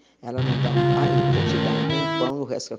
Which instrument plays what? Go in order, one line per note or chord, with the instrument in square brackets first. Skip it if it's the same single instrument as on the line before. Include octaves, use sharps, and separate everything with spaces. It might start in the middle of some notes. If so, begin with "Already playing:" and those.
[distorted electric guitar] C2 C#3
[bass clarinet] F4
[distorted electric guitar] G2 F#4 [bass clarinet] D#3
[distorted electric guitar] A3 C#4
E4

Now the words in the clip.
Ela não dá um, ah, eu vou te dar um pão e o resto fica